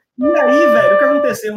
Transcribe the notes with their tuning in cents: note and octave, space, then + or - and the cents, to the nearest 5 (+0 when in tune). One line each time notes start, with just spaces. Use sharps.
D5 +10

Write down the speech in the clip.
E aí, velho, o que aconteceu?